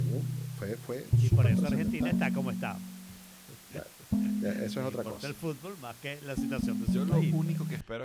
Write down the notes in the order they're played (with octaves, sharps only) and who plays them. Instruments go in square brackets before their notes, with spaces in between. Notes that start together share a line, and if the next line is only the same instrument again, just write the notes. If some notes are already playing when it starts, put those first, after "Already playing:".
Already playing: [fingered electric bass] B2 D#3
A#2 C#3
G#2 B2
F#3 A#3
G#3 B3
A#3
B3
F#3 A#3
G#3 B3
A#3 C#4
A#3
G#3 B3
F#3 A#3
D#3 F#3